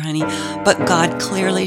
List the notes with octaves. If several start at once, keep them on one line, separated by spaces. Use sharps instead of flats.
G2 D#3 G3
B1 B2 G#3 B3 D4
C3 E3 A3 C4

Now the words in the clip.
honey. But God clearly